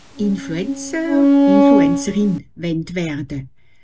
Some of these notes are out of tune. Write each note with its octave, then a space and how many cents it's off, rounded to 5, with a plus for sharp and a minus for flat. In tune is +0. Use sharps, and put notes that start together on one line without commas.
C#4 -15
C#4 +20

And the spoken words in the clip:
Influencer, Influencerin werden.